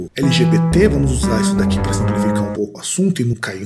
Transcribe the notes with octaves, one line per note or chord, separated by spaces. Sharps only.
E3
C#2
G3
F1
G2
G#2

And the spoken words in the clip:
LGBT, vamos usar isso daqui para simplificar um pouco o assunto e não cair em